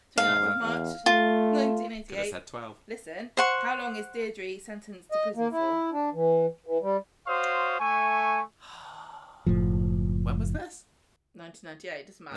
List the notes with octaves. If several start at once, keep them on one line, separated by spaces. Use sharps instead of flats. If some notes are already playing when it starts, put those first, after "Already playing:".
G#2 F5
E2
A3 F4
C5 F#5 C#6
D#5
A#3
E4
D4
E3
E3
G3
F#4 C5 C#5 F5 C6 D#6
A3 G#5 C#6
F#1 A2 F3